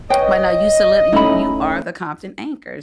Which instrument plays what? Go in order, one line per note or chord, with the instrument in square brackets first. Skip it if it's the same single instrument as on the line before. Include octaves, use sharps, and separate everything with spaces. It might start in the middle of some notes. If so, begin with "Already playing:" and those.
[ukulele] B4 G5 [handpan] C#5 [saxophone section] D#5
[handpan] A3 C#4 D#4 [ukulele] E4 B5